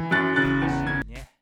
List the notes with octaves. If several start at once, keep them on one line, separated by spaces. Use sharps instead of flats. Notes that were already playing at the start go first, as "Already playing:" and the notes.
Already playing: E3
F#2 F#6 A6
C#3 F#6 A6
E2
C#3 G#6